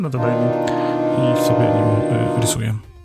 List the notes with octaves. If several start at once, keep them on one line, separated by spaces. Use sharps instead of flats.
B2 D#3 D4 D#4 F4